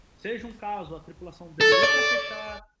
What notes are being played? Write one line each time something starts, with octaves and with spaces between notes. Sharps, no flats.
A4
C#5
D5